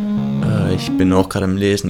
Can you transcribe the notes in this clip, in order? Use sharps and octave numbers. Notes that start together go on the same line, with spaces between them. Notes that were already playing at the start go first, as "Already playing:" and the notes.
Already playing: G#3
C#3
E3
A#3
C#4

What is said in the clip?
Äh, ich bin auch gerade am Lesen.